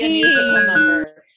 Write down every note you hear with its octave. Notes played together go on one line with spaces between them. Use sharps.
G#6
C#5 F#6
F#6
G#6
D#4 F#6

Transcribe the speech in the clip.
a musical teased. number.